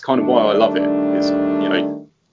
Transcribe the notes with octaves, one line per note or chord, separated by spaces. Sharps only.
D#3 G3 A3 D4